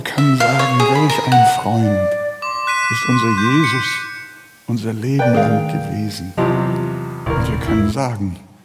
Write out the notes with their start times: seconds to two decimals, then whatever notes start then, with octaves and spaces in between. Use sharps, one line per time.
0.18 E5
0.40 F5
0.59 C#5
0.80 G#4
0.95 B5
1.10 A#4
1.32 F#5
1.82 D5
2.42 C6 D6
2.67 F#6 B6 D#7
3.38 G6
3.64 C#7
5.19 B4 D5 G5
5.34 D#3 A3 D4 G#4 A#4 F5
6.37 E2 C3 F3 F#3 F4 G4 D#5
7.26 D#1 C2 A#4
7.67 E2 E4